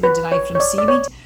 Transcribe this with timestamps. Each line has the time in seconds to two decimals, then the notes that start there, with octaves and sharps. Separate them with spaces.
0.03 B4
0.32 C#5
0.55 C#5
0.60 D5
0.78 D5
0.88 C#5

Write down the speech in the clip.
They're derived from seaweed.